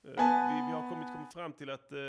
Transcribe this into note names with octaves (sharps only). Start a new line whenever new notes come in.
B3 B4 G#5 A5